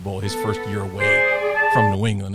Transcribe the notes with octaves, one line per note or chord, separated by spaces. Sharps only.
B3 A4
G#4 C5 D5
A5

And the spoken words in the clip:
Bowl his first year away from New England.